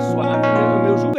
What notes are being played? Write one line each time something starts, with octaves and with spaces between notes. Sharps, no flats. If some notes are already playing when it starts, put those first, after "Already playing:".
Already playing: A#2 B3 C#4
F3
C#4
D#4
C#4
A#2 F4